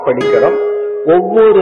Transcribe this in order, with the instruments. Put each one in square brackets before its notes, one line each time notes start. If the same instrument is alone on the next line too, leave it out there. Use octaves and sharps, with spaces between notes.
[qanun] G#4